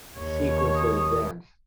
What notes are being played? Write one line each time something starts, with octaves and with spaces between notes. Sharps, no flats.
D#2 C#5
D#6